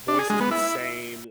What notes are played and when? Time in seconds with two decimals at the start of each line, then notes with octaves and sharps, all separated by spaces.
0.08 D4
0.19 G#4
0.30 G#3
0.41 B3
0.51 E4